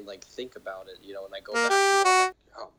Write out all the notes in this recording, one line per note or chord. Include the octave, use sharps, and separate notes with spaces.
A#3
G4
F#4